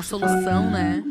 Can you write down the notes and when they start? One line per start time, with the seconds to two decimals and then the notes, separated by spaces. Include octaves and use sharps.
0.22 F#3 F#5
0.50 F#2